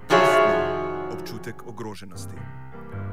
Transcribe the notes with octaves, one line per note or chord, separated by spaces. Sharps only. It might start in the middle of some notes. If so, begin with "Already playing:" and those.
D#3 F3 F#4 G#4 C#5 E5